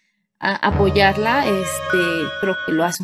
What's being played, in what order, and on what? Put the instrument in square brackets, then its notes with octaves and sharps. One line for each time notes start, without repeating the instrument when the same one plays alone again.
[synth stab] E2 G2 D3 [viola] C#5 D#5
[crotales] F#6